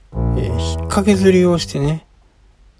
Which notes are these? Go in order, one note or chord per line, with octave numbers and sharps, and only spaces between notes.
A#1
E2
G2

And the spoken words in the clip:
えー、引っ掛け釣りをしてね、